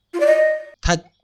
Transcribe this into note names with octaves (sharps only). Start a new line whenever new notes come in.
F4
D5
D#5